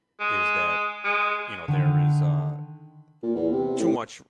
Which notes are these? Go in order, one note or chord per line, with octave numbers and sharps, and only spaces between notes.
G#3
G#3
D3 D#3
A#2
E2
C3
A2